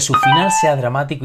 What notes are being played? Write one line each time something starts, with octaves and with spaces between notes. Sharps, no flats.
D#6
G5
B5
A5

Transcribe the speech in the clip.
su final sea dramático